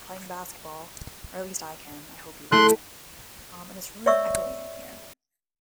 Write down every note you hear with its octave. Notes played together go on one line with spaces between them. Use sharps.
A3 E4 C6 F#6
C#5 D5 E5 C#6 E6